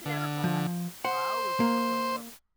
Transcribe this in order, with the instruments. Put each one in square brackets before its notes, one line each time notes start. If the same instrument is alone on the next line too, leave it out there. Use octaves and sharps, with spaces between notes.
[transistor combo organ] D3
[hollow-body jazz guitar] F3
[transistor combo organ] C5 [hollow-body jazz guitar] F#5
[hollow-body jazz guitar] A#3